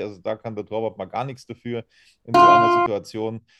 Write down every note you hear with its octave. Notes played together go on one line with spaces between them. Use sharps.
F4